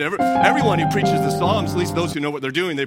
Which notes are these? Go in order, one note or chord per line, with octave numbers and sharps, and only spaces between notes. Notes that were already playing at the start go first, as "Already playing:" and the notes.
C4 F5
G#5
G5
G#1 G#5
G5
G3 F5
G2